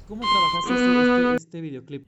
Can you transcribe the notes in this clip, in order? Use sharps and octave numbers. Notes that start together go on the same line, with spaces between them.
C6
B3